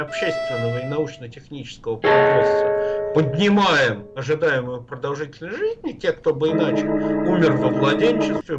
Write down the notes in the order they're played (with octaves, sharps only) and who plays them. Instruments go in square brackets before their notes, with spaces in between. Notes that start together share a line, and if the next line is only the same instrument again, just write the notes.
[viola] E5
[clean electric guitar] G#4 A4 C#5 D#5 E5 A5
[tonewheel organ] D3 G#3 D#4 E4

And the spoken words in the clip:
общественного и научно-технического прогресса поднимаем ожидаемую продолжительность жизни, те, кто бы иначе умер во владенчестве,